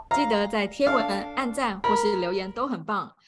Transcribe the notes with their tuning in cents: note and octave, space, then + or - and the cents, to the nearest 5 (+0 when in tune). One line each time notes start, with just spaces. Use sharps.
F5 +0 A#5 +5
D4 -15 A4 +0 F5 +0
A#4 +0 B5 -25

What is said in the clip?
记得在贴文按赞或是留言都很棒，